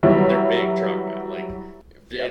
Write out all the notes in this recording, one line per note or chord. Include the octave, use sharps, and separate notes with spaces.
E3 F#3 G3 E4 C#5